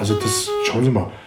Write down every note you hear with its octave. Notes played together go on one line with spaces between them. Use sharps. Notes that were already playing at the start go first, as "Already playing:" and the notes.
G#4
F#4
G#4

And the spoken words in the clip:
Also das, schauen Sie mal,